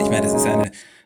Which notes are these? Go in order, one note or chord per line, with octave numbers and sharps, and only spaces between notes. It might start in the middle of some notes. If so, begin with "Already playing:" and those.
Already playing: F#2 C#3 G#3
D#4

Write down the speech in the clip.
Ich meine, das ist eine